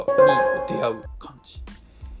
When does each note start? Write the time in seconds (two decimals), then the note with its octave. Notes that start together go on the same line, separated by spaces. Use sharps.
0.08 C#5
0.18 C5
0.29 G#5